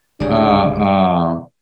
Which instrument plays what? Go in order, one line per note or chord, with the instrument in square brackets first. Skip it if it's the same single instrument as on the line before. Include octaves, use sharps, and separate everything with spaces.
[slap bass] D1 C#2 F#2 [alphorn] D4 [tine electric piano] G4 G#4 C#5 [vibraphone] D5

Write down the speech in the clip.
a, a,